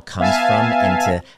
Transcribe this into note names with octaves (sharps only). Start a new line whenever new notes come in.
B3 E5 F5 G#5 A5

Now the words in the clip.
comes from and to